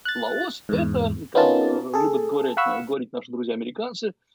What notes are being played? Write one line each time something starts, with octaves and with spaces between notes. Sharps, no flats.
F#6 A6
E2 G#2
B3 C#4 D#4 F4 A#4 A5
G#4 A4
F5 F#5 B5 C#6 E6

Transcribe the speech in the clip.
Лаос– это, как любят говорить, говорить наши друзья-американцы,